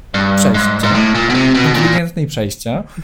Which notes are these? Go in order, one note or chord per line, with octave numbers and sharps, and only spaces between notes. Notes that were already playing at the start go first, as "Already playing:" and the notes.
G2
G#2
G#2
A2
A#2
B2
C3
B2
A#2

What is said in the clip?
przejścia, inteligentnej przejścia.